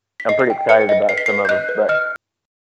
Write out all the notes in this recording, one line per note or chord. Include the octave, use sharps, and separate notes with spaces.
B6
D#5 C7
G5
B4 C#7
D#5
B4 C7
B6
B4 C7
G6
D#5 F#6
B4
D#5 F6